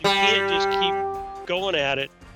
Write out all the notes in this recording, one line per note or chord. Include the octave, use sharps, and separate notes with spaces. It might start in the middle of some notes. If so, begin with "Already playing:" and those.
G3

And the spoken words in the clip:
You can't just keep going at it